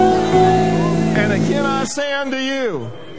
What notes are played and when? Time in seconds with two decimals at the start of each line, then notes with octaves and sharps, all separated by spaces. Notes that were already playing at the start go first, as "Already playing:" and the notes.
Already playing: A1 A2 E3 F#4 F#5
0.11 A3
0.32 A1 F#4 F#5
0.54 A2
0.74 E3
0.95 A3
1.15 A1
1.37 A2
1.58 E3